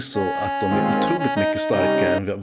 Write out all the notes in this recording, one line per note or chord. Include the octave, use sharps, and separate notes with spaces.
C#4
D#2 D#3 G#3 C4 F4
C#4
D#4
D#4
C3 G3 C#4 D#4